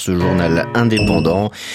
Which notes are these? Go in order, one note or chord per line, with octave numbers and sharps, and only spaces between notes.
A#2 C#3
G1 G#2 E7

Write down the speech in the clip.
ce journal indépendant.